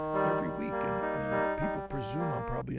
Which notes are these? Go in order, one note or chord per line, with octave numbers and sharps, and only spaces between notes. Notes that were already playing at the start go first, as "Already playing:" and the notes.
Already playing: D#3
G3
G3
A#3
D#4
G3
G3
G3
A#3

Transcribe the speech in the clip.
every week, and and people presume I'm probably